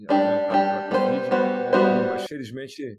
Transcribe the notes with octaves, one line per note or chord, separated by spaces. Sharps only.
G3 D4 G4
G3 D4 G4
G3 B3 F#4 C5
G3 B3 F#4 C5
G3 B3 F#4 C5